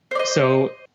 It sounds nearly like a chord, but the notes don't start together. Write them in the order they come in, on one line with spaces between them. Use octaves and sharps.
C5 D5 D#5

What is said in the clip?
so